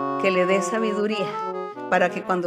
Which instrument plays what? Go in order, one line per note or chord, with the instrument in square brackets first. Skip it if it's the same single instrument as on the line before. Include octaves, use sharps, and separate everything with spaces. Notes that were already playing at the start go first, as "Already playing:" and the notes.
Already playing: [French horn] C#3 [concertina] F#4
[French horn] F3
F#3
[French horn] G#3 [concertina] G#4
[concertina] A4
[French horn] F#3
[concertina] G#4
[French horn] B2 [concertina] D4
[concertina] A3
G#3
A3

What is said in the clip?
que le dé sabiduría para que cuando